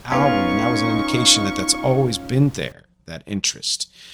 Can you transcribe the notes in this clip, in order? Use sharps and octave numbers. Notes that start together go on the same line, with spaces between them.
B3 C#4 D#4 F4 F5 C#6